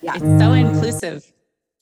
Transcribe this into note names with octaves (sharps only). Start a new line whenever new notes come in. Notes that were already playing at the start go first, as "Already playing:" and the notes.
G#2 D#3